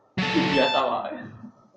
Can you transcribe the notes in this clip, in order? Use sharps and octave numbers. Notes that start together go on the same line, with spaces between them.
F#3 A4
A5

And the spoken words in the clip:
Ya biasa wae.